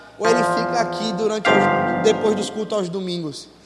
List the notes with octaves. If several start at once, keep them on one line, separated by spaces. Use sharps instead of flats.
E2 F3
G1 G#2 F3 G4 F5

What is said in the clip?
ou ele fica aqui durante os, depois dos cultos aos domingos.